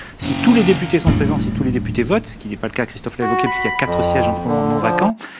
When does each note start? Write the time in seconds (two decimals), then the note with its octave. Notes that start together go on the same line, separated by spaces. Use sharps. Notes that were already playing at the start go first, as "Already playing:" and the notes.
0.23 F#2 C#3
1.06 D#1 A2 G3 D4
3.21 F#4
3.46 B5
3.86 F2
4.48 D3
4.82 F3